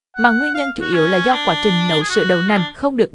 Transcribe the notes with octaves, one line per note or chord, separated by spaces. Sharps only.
F#5
F5
F#4
C#4
D4
G#4
F#4
F4
D4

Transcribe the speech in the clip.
mà nguyên nhân chủ yếu là do quá trình nấu sữa đậu nành không được